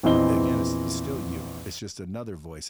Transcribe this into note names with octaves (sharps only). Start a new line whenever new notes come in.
A#1 E2 E3 C4 D#5 G7